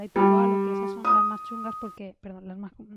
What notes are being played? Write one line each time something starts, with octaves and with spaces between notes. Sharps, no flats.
G3
D#6